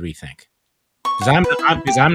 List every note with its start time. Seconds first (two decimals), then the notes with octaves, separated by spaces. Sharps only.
1.05 C#6
1.21 F#5
1.44 B4
1.59 E4
1.87 G4